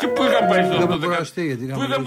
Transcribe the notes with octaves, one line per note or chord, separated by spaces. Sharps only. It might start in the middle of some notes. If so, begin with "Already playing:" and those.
B4
C#5
D#5
F#3 F5
F#3
A#2